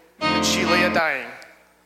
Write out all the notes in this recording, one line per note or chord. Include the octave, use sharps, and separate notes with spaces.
F2 D3 F3 A3 C4 D#4 D#5
D#4 D#5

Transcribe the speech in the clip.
and she lay a dying.